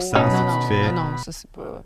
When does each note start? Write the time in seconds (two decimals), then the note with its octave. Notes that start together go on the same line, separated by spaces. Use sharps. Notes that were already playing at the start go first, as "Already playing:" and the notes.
0.15 B2 C#4 D#4 B5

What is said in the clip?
1% si non, tu non, te fais- non, non, ça c'est pas.